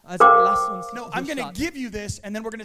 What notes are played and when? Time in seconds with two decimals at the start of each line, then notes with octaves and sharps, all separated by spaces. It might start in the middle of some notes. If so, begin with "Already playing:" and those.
0.20 A#4 C5 F5 G5 D6